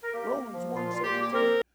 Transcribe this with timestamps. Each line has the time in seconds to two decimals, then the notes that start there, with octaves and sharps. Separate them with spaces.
0.04 A#4
0.13 A#3 G4
0.33 A#3
0.53 F3
0.73 A#2 F4
0.93 A#2 F4
1.03 G4
1.13 A#3
1.22 G4
1.33 C4 A#4